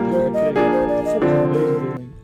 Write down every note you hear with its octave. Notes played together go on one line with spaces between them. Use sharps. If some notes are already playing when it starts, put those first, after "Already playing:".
Already playing: A#2 G3 A#3
C5
D#5
F3 A#3 D4 G#4 D5
C5
D5
D#5
D3 F3 C4 D5
A#4